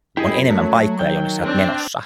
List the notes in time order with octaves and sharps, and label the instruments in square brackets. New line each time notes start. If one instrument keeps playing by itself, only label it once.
[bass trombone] F#2 [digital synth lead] E4 [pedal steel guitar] G4 G#4 D#5
[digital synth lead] F#3 [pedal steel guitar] A3
[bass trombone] D#3 [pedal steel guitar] G5
[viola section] C4 D4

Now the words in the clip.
on enemmän paikkoja, jonne sä oot menossa.